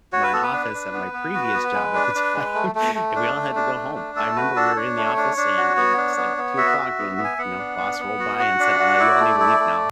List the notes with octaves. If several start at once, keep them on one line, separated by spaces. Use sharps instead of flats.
F#4 C#5
B4
B3 A4
B4
D4
D4
B3
B3
F#4
B3
G#3
D4
D4
G#3
A3
A3
A3
D4
A3
D4
A3
D4
A3 A4
F#4 B4
D4 A4
D4 C#5
A3
D4
D4
F#4
B3
D4
B3
B3
F#4 E5
F#4
B3
B3
G#5
B3 F#5
D4
B3
B3
F#4
F#4
D4
F#4
E4 D5
A3
E4
A3